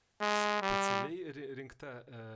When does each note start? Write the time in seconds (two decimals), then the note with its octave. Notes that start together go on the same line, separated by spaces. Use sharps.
0.21 G#3
0.62 G3